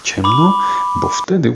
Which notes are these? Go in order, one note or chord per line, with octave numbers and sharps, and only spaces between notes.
B5 D6